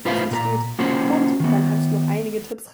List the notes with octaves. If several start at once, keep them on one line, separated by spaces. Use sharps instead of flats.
A2 F4 B4 C5 E5 F5
A#2 A#4 A#5
A#3 C#4 F4 F#4 C5
D#3 B3